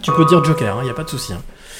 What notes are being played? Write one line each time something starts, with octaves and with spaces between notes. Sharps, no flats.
B4 C#6 D#6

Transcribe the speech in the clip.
Tu peux dire Joker, il n'y a pas de souci. hein.